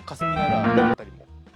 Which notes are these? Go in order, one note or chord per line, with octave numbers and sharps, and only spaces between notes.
E3 E5
D2 G3 G5
A2 F3
A#2 A#3
B3 B4 F#5 G5